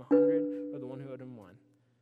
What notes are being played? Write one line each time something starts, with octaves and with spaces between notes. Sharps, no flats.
D4 B4